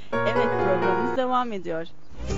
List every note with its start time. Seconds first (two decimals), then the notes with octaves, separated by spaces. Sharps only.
0.12 A#2 A#4 C#5
0.35 G#4 B4
0.44 A#2
0.52 F#4
0.59 F4 G#4
0.74 F3
0.82 F#4 A#4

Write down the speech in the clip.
Evet programımız devam ediyor.